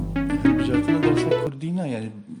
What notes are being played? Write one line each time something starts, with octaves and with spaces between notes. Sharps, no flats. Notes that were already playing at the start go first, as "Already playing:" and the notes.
Already playing: G1 G2 E3
C#4
D4
C#4 D#4
C#4
D4
D4 E4
C2 B2 D#4 F4
E4 F#4
A4 B4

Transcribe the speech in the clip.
hilbijartina dersa Kurdî ne yani